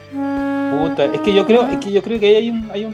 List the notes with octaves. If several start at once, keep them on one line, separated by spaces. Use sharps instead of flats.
C#4
D#4
A3
B3
C#4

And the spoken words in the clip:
Puta, es que yo creo, es que yo creo que ahí hay un, hay un